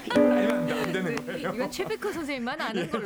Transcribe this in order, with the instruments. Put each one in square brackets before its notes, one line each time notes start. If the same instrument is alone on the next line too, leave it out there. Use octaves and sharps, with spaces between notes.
[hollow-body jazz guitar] B3 D4 G#4 D5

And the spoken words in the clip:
이걸 알면 안, 안 되는 네, 거예요. 이건 최백호 선생님만 아는 예, 걸로.